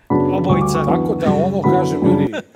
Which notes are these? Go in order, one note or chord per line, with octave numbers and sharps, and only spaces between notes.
F#2 C#3 F#3 B3 D4 B5
D2 D3 G3 C#6
D6
C#6
F#2 E3 B3 D4
F#2 C#3 G3
F#2 D3 F#3 B3 E4 B5
F#2 C#3 G3 D4